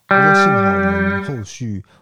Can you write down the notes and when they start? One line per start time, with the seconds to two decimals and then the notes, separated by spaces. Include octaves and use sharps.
0.11 G3